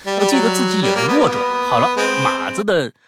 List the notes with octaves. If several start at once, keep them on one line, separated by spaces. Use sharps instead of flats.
G3
G3
F#3
G3
A#3
B3
B3
G#3 C4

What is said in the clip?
要记得自己也是弱者。好了，码子的